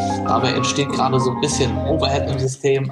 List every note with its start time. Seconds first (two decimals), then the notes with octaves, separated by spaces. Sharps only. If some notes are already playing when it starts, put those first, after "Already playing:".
Already playing: G2 G3 C4 F5 G5
0.10 G#5
0.26 C#3 G#3 C4 D#6
0.42 F6
0.58 C#6
0.89 C#3 G3 A#3 C6
1.13 C6
1.20 A#5
1.36 G#5
1.52 F2 C3 D#3 G5
1.76 D#5
1.84 C#5
1.99 D#5
2.15 G2 G3 C4